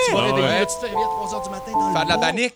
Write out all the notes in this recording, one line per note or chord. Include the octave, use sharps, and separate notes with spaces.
A4 C5 E5 B5
B4 E5 B5
A4 C5 F#5 A5 C6
C5 G5 C6
D4 A4 E5 A5 C6
B4 F#5 A5